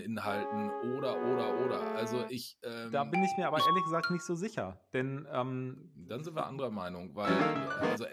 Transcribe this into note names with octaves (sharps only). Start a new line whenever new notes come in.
C#4 G#4
F#3 B3
A3
G5
C#6
F6
F#3 G3 C#4 E4 E6
D#3 A#3 A4 F5 E6
C#3 E5
D6 F#6
D#3 G#3 A#3 B3